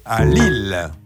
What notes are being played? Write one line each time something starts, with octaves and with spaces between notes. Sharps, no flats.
D2
G#6